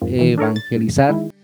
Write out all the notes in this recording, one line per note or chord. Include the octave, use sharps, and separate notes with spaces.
F2 G#2 D#3 F3
D#3 E3
D4 A4 A#4 C#5
A6
G#2
D#3 G#3 E4